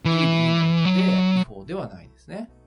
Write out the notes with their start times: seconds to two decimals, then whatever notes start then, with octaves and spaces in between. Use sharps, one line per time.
0.05 E3
0.85 F#3